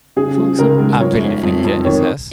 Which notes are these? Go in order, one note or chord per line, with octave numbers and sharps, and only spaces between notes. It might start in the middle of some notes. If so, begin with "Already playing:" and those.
C#3 G#4
F3
C#2 A#4
G#3
F3 C#5
G#3
F2
F2
D#3 C#5